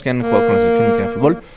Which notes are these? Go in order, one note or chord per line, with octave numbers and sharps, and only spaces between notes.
A#3